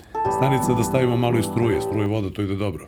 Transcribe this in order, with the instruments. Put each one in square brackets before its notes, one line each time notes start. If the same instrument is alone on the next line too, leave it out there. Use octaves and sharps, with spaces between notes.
[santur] A4
[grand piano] A1 [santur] G3 G4
[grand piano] G2 E3 B3
A1
G2 E3 B3
[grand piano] A1 [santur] G3 G4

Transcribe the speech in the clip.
stanica da stavimo malo i struje, struje voda, to ide dobro.